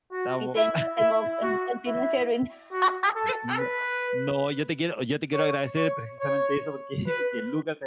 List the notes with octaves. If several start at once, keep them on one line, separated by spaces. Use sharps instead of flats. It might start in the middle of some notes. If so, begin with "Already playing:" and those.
F#4
E4
E4
F#4
E4
F#4
A4
B4
C#5
C#5
C#5
B4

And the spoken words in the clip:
estamos. Y tengo, en continuación no, no, yo te quiero, yo te quiero agradecer precisamente eso, porque si el Lucas se